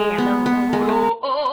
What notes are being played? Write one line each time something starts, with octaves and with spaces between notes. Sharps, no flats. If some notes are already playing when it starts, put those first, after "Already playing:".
Already playing: G#3
B3
B3
G#3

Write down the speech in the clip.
路路，